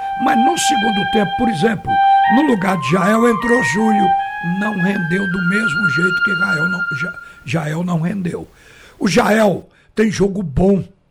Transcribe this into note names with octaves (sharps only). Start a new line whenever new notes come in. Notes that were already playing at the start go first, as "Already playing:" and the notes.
Already playing: G5
G5
A#5
C6
D6
C6
D6
C6
A#5
G5
G#5
G6
F6